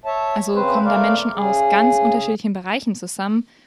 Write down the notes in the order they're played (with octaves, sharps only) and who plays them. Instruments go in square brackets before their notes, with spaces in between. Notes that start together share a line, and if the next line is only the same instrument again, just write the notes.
[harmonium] C#5 E5 A5
C#3 C4 B4 C5
A3 A#4 D5 F5
C#3 G#4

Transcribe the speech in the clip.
Also kommen da Menschen aus ganz unterschiedlichen Bereichen zusammen